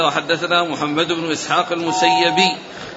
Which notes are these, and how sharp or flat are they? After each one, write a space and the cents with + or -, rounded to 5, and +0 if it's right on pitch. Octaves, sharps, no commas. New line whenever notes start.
F#5 +0 A#5 -15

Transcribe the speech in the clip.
وحدثنا محمد بن إسحاق المسيبي